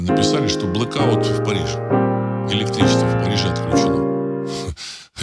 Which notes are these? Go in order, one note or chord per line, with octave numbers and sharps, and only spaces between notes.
D#3 G#3 C4 F4
A#2 G#3 D#4 G4
A#2 G3 C4 G4
A#2 F3 G#3 C4
C#3 G3 A#3 C#4 F4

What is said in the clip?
написали, что блэкаут в Париже. Электричество в Париже отключено. То